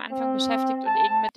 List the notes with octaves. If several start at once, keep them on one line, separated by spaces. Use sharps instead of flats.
C4
A5